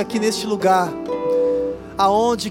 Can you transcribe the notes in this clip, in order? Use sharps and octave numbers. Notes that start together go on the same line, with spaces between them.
F#3 A#3
G#3 C5
E4
D4 B4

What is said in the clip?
aqui neste lugar, aonde